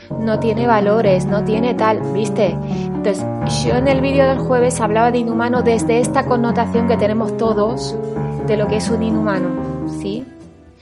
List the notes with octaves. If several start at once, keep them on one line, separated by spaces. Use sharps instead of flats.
F#1
F#1
C3
F#3
D2
F#3
C#4
A2
C#3
G3
D2
F#3
D4
A#2
D2
E1
E1
E2
E1
E1
E3
B3
A2
F2
D#3
F1
C#3
F#2
F#2
C3
G#3
C2
C#3
A3
D2
C#3
F2
F2
D#3
C4
D#2
D#3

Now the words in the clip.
no tiene valores, no tiene tal, ¿viste? Entonces, yo en el vídeo del jueves hablaba de inhumano desde esta connotación que tenemos todos de lo que es un inhumano, ¿sí?